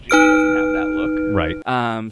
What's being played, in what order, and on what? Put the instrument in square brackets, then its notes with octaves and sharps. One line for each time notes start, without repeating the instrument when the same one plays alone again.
[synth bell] D#4 B4 F6 D7